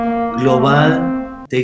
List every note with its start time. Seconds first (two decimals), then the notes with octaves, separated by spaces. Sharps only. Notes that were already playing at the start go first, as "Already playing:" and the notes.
Already playing: A#3
0.48 A#3
0.58 A3
0.69 A#3
0.78 C4